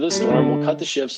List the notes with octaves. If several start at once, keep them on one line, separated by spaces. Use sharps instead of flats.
G3
A3
D3